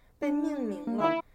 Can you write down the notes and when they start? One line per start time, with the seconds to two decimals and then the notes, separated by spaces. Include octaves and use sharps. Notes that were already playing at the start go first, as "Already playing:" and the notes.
0.23 D4
0.87 A#3
1.00 D#3 E4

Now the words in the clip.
被命名了，